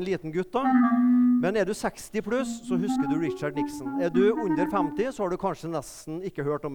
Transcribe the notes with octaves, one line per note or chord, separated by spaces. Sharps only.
C4
B3
A#3
B3
A#3
B3
C4
C#4
F#4
D4
C#4
B3
D#4
D#4
D4
D4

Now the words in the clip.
en liten gutt da. Men er du 60 pluss, så husker du Richard Nixon. Er du under 50, så har du kanskje nesten ikke hørt om